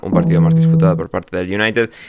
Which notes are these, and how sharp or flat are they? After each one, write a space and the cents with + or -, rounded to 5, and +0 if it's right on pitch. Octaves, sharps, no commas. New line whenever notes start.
E3 -20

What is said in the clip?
un partido más disputado por parte del United,